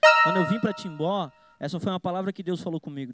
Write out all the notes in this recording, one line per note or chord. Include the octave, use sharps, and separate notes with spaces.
D#5 A#5 E6 F6